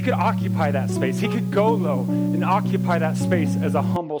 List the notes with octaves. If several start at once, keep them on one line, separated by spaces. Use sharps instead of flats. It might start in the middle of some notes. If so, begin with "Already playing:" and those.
Already playing: A2 F#3
A2 F#3
F#4
B2 F#3 E4
G#4
B2 F#3 C#4
D4
F#4
C#4
B2 F#3 D4
B2 F#3
A2 F#3 C#4
B3
C#4
A2 F#3